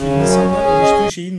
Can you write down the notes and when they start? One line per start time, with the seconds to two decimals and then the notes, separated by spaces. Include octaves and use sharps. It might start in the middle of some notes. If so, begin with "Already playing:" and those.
Already playing: C#3
0.11 F#2
0.28 C#4
0.47 C#4
0.64 G#4
0.82 D#5